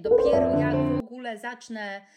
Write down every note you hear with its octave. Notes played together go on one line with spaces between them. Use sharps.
A4
B4
C5
D5
F2 E5
D3
C4